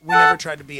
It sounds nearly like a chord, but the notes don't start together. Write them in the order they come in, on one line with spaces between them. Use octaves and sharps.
A5 F#5 A4